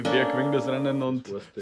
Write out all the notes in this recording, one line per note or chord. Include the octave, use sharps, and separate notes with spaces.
A#3 C#4 D4 A4